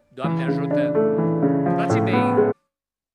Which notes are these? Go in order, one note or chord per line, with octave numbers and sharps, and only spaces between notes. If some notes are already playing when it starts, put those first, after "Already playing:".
E3
C#3
D4
A3
E3
C#3
F3
A2
B3
G#3